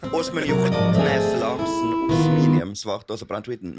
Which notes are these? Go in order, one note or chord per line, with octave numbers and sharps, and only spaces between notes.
C4
C3 F#3 A#4
G#2 F3 D5 D#5
A3 C4 G#4
E4
D#3 B3 F4